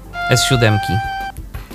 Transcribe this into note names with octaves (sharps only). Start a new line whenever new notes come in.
F5
G5